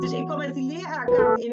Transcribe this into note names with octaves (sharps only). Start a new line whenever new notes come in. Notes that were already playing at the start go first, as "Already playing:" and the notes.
Already playing: E3 B3 F#4
B4
A4